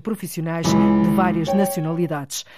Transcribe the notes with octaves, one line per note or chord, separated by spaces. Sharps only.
C#2 E3
C#5 G5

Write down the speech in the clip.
profissionais de várias nacionalidades.